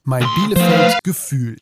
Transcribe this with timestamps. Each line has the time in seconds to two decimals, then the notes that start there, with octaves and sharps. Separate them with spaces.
0.21 D2 C6
0.56 F3 A3 B4 C5 F5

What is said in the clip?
Mein Bielefeld Gefühl.